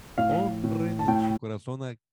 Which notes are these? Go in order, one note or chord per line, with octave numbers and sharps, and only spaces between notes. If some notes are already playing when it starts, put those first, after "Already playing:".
A2 F5
A2
A5
A2 G5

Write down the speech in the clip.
honren en su corazón a